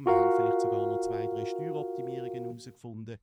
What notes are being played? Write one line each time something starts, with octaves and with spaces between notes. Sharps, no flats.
F4 F#4 A#4 F5